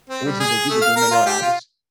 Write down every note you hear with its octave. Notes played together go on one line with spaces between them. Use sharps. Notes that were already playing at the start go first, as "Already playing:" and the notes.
C4
G3
G#4
A3
F5
A#4
F4
G4
F4